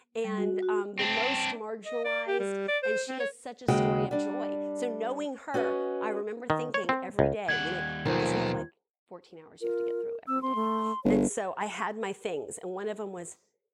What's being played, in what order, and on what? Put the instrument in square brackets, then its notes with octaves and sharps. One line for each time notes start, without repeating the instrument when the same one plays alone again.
[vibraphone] G3
F#4
F#4
[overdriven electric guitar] C4 D4
[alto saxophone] D#5
D5
G4
G3
D5
C5
C4
C#5
[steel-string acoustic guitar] D#2 C#3 G#3 F#4 G5
G3 D4
C#4 F#4 B4 D#5
[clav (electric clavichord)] D#3
C#5
C4
C#2
[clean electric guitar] D#2 G3 F#5 [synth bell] G#6
[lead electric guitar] B1 [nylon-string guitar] D#3 F3
[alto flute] F4 [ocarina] A#4
[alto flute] C4 [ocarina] E6
[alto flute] C4 [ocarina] C6
[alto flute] A3
[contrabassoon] G1 [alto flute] C#5